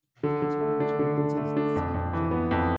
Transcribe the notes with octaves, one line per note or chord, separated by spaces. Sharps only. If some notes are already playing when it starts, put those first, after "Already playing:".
D3
D3
A3
D4
D3
D3
A3
D4
F2
F2
E3
B3
F2